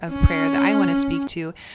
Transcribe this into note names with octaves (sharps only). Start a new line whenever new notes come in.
C#4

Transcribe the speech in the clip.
of prayer that I want to speak to